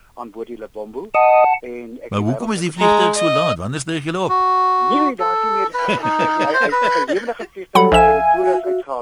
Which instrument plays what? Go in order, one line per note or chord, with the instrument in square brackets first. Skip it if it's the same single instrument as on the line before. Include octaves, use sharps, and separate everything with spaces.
[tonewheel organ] D#5 [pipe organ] F#5 A5
[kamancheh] G#3 A#5
D#5
[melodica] F#4
A4
B4
D#4
C5
B4
[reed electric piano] F#3 G3 [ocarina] A4 [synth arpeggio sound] F#5 B5
[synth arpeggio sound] A#1 E7 [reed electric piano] E5 F5 [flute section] G#5
[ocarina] F#4
F#4